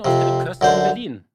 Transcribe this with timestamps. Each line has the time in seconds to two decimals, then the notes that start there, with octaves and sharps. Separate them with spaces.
0.05 F2 C3
0.61 F#2 D3 C5